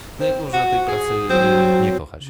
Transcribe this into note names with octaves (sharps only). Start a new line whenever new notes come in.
C4
F#4
G#4
F#3 C4